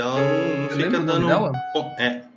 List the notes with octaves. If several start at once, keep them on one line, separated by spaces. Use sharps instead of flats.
C#4 G#4 A4 C#5
F#5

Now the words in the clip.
Ela não, não Você fica dando. dela? É.